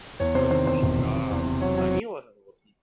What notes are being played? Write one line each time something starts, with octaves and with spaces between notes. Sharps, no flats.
E2 C#5
C3 C5
D#3 C5
E2 C5
E1
E1
C3
E2
C3
F#3 C#5
F#3